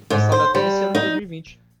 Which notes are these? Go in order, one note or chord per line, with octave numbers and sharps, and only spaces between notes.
G#2
C5
G3
D#4